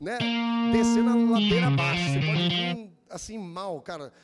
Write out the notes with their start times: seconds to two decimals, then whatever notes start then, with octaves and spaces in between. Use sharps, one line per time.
0.21 A#3
1.36 G#3
1.51 F3
1.65 C#3
1.78 C#3
1.93 F3
2.07 C#3
2.22 D#3
2.36 F3
2.50 F3